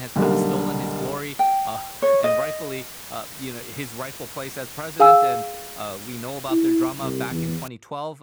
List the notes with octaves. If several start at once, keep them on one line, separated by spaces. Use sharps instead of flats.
B1 D3 G3 A#3
G5
C#5
D#5
G#4 F5 G#5 E6
E4
C2
E2